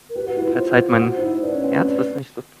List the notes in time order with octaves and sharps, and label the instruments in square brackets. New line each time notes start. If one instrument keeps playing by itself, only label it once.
[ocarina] A#4
[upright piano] G4 [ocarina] B4
[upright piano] F#4
[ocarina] B4
[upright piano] E4
[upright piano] F4 [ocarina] B4
[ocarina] C5
[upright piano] F#4
D#4
E4
[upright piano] D4 [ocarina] B4
[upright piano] C#4
C4
C#4
D4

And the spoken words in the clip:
verzeiht mein Herz, was nicht so,